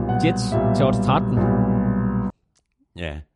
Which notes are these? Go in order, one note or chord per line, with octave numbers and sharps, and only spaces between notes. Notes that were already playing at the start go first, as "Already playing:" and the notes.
Already playing: B1 A#2 G3
F#5
B1 A#2 G3 E5
B1 A#2 G3